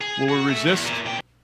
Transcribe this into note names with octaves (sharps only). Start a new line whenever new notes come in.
G#4
F#4
A4 E5
E2
A#2
F2 G5